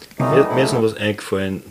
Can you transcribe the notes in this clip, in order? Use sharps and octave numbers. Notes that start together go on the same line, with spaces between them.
E3 F#3 G3 A3 A#3 D#4
A2 D3 F3 F#3 E4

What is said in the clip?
Mir, mir ist noch was eingefallen.